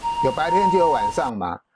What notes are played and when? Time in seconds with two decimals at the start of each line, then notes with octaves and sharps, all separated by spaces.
0.02 A#5